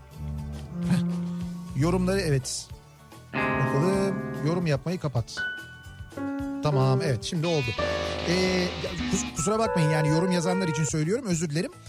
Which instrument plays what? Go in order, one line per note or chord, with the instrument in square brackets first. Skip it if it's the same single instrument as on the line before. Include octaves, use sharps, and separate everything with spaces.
[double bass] D2
F3
B1
[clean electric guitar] D2 C3 G#3
[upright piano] F#6
C#4
G3
[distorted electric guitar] B3
[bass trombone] G#1 [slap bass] E2 [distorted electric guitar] E3 C#5 [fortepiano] D5
[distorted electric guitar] G2 B3
D3 D#3
[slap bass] D2 B3 [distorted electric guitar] G#2
[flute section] E6
B4 C#5 A5
A#4